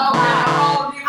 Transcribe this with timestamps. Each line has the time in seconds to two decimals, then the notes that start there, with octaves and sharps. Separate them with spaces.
0.14 D3 E3
0.46 D3 E3